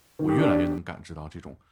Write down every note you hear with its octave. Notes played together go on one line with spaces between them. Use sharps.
D#3
G4
D4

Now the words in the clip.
我越来越能感知到这种